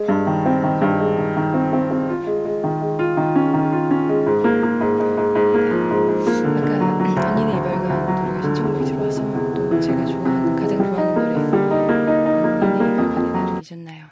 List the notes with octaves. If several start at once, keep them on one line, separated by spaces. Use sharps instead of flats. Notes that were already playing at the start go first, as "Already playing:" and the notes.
Already playing: G#3
G2
D#3
C4
D#3
G2
G#3
D#3
D#3
C4
C4
C4
F4
G#3
G#3
D#3
G#3
F4
D#3
C#4
D#3
F4
C#4
G#3
G#2
A#3
A#3
G#2
G#2
G#2
G#2
A#3
F3
G#2
G#2
A#3
D3
D3
F#3
F#3
D2
D2
D2
F#3
D2
F#3
F#3
D3
E2
C3
G#3
C3
E2
E2
E3
C3
C3
C3
E3
G#3
G3
D#4
A#3
D3
G3
D#4
A#3
D#4
D#4
A#3
G3
A#3
F2
F2
F#3